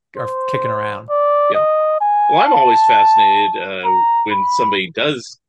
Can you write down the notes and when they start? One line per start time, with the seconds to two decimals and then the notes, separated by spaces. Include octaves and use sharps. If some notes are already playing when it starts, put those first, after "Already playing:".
0.17 C5
1.10 D5
1.55 D#5
2.01 G#5
2.46 A5
3.85 A#5
4.31 B5